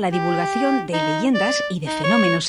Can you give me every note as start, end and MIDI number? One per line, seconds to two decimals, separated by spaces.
0.12 0.82 67
0.93 1.23 63
1.35 1.68 74
1.87 2.02 63
2.04 2.36 73